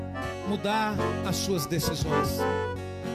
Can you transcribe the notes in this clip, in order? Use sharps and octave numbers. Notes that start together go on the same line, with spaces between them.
C4 D5 E5
F4 A4
D#5
C4 D5 E5
F4 A4 C#5 D#5
A#3
D4 G4
A#3 B4 C#5
D4 G4 A4 B4
C4 A4 B4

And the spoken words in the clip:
mudar as suas decisões.